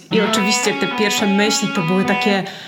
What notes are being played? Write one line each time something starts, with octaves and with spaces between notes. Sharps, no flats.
F#3
A3
B3
C#4
B3
C#4
C#4
B3
B3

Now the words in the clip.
I oczywiście te pierwsze myśli to były takie